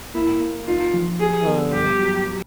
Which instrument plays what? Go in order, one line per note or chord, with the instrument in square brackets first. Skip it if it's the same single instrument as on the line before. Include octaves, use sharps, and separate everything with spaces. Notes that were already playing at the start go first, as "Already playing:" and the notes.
[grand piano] A#3 [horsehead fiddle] E4
[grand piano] A#3
[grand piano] D#4 [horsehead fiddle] F4
[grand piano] F3
[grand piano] G4 [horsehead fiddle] G#4
[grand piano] B3
[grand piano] G2 [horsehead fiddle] G4
[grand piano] F#3
F#3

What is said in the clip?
啊，呃，